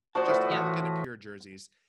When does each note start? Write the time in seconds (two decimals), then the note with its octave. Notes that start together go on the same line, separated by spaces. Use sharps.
0.15 F3 F#4 C5 D5 A5
0.28 A2 B4
0.50 E3 F#4